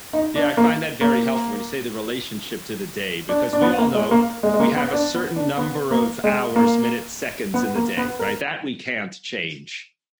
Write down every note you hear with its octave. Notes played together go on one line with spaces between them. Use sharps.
D#4
D4
A#3
A#3
D4
D4
B3
A#3
G#3
A#3
G#3
G#3
A#3
B3
D4
B3
D4
B3
A#3
G#3
A#3
B3
A#3
B3
A#4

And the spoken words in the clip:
Yeah, I find that very helpful when you say the relationship to the day because we all know we have a certain number of hours, minutes, seconds in the day, right? That we can't change